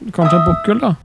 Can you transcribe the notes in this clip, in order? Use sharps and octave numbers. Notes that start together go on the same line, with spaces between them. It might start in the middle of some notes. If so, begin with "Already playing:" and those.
E5 D#6